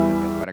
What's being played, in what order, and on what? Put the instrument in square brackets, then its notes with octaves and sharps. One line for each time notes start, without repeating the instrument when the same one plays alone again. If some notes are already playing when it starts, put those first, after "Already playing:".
Already playing: [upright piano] E2 E3 G3 E5